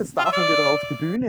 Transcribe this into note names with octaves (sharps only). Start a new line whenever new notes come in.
F4
E5
D5